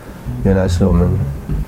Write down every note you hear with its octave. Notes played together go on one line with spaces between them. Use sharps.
F#3
B2
G1
F#3
F2
G3
A#1
C3
C#2
G#3
G1